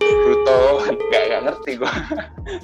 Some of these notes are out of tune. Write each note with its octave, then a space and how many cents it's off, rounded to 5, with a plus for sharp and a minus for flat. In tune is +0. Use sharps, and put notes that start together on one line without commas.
G#4 +5
A4 +15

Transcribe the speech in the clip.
bruto nggak nggak ngerti gua